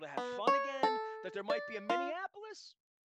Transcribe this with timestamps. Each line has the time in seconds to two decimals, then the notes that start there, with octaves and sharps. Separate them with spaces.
0.17 B3
0.47 C#5
0.83 A4
1.50 D5
1.90 F4